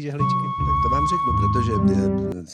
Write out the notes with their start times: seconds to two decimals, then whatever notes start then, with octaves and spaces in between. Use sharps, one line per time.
0.20 C3 F#3 C#6
0.58 E1 C#2
1.29 D#2 G#2
1.75 C3 G3